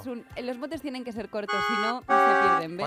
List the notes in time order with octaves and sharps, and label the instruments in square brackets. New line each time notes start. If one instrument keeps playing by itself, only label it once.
[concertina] G#4 C#6 F#6
[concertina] C#4 C#5 F#5 [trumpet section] G4